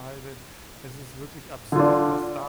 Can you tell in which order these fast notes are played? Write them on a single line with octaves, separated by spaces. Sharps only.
D3 F4 D4